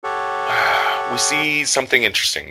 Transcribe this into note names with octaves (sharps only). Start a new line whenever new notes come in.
G4 A4 C#5 F#5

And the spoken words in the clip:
we see something interesting.